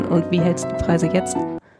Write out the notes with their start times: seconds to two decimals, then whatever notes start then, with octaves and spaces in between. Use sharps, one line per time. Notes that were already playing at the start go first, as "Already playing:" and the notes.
Already playing: G2 D#3 F#3 C4
0.14 D#5
0.38 C3 D#3 F#3 C4 E5
0.62 E5
0.74 E5
0.86 F#2 F#3 B3 E5
1.02 E5
1.18 F#5
1.35 E3 B3 A5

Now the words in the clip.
Und wie hält es die Preise jetzt?